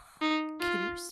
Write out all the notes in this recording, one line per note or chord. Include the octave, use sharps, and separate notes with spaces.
D#4
F4